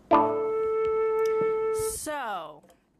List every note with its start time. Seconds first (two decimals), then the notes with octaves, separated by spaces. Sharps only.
0.11 A2 D4 E4 A4